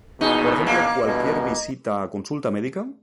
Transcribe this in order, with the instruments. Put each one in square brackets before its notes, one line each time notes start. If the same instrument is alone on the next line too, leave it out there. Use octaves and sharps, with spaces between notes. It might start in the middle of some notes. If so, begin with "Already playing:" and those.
[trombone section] A#1 E2 B2 [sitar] D#4 [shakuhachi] G#4
[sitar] A#3 [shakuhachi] F5
[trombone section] E2 G2 B2 [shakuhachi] D#5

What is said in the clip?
Por ejemplo, cualquier visita consulta médica,